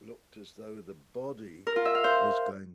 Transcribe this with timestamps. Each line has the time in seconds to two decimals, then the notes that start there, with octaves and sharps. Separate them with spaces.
1.67 A#4
1.76 F4
1.85 E5
1.95 F5
2.04 C5